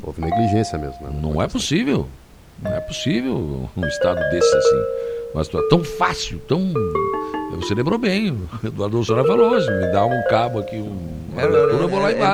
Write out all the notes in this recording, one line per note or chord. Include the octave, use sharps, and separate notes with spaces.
G5
F5
D#5
D5
C5
D#5
D5
A#4
C5
A#4
A4
A4
G4
D#4
D#4
F4
A4
A#4
A#4
C5
D5
D#5
F5
D5
C5
A4
A#4
A4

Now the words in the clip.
Houve negligência mesmo. Né? Não, não é possível. Não é possível um estado desses assim. Uma situação tão fácil, tão você lembrou bem, o Eduardo Bolsonaro falou, assim, me dá um cabo aqui, um, uma era, era, vou lá e lá.